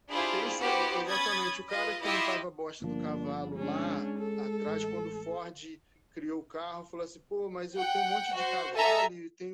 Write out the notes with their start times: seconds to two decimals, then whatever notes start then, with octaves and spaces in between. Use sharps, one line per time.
0.10 D4 E4 F4 G4 G#4 C5
0.61 B3 E4 F#4 G4 C5
1.08 C#4 B5 D#6 G#6 A6
1.70 F4 B4 D#5
2.02 E4 F4 G4 D#5 E5 C6
2.82 G1 F3 A#3 D4
3.55 G#3 C#4 D4
4.18 A4
4.67 A1
7.76 F#5 G5
8.36 F#4 C5
8.77 A4 E5 G#5 A#5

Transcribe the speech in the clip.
Pensa exatamente, o cara que limpava a bosta do cavalo lá atrás, quando o Ford criou o carro, falou assim: pô, mas eu tenho um monte de cavalo e, tem